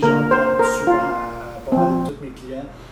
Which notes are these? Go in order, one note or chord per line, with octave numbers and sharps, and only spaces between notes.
D3 A#3 A#4
C5
A#4
F4
F3 C4